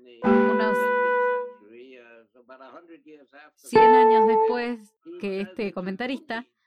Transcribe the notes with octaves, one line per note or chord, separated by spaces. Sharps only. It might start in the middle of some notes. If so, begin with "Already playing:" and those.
G#3 A#3 G4 B4
A4